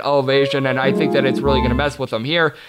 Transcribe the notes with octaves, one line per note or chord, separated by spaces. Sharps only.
C#5
F#3 G#3 A3 D#4 F4 G#4
C#2 A#2 A3 B3 A5 C6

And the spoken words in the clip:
elevation, and I think that it's really going to mess with them here.